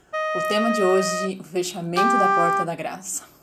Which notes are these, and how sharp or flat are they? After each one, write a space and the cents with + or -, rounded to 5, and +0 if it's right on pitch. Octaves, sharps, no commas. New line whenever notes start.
D#5 +5
G4 +10